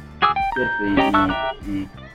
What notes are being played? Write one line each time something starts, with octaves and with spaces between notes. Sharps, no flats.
F#4 G#4 G#5 D6 E6
G5
A#5 G6
C#4 G4 D#5 G5 A#5
E5 A5 C#6 E6 F#6
E5 G5 A#5 D6 F#6